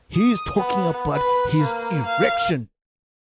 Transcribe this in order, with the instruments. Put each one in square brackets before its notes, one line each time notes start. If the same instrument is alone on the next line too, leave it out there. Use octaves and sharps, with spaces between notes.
[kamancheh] D#6
B3
B4
A#3
F5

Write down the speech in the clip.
He is talking about his erection.